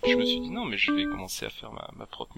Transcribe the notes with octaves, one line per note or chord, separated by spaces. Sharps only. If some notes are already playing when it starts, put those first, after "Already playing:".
B3 G#4 B4
D4 D6 G6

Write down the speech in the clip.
Puis je me suis dit, non, mais je vais commencer à faire ma, ma propre